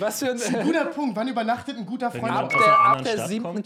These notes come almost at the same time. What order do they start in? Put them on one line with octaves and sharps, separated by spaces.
C#7 C#6 D6